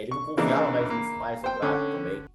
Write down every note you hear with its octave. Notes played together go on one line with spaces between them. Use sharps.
C#6
C#3 E3 A#3 D4 D#4
A#3
C5 G5
D3 C#4